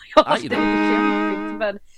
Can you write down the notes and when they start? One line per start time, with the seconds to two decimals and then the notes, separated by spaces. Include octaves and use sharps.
0.51 G#3 D#4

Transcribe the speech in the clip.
jag har haft det lite kämpigt. Men